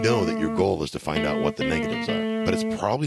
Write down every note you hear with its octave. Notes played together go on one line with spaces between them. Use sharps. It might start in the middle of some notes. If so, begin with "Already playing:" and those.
Already playing: A3
A3
C4
A#3
A3
A#3
A3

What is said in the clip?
know that your goal is to find out what the negatives are, but it's probably